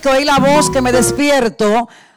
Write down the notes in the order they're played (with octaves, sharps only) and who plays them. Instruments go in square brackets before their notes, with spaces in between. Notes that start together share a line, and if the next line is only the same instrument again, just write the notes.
[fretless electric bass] E3 G3 B3
[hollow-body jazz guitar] F#4 B5
[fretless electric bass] B1
[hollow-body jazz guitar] F4 A#4